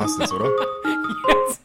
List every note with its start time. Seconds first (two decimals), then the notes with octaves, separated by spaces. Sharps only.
0.04 D#4 D#6
0.31 C#6
0.44 G#4 C5
0.58 D#6
0.84 D#4 F6
1.04 D#6
1.24 G#4 C5 C6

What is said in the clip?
hast es, oder? Jetzt